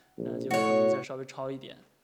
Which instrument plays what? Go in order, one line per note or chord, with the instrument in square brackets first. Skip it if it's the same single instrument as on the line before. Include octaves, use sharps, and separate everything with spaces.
[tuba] A#1
[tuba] A2 [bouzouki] F#4 C#5